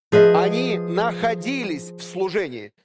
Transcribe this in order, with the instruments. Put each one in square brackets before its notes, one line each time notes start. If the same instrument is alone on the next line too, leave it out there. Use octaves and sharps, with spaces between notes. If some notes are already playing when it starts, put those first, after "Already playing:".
[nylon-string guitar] F3 G#4 B4 D#5 E5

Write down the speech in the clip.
Они находились в служении.